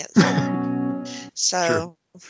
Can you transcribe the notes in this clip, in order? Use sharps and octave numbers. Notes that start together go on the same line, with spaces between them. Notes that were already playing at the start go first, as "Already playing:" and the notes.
B2 F#3 C#4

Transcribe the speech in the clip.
At this point? so